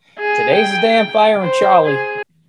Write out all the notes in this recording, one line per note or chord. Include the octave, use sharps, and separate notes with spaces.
G#4
G5
C5
G#4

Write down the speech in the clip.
today's the day I'm firing Charlie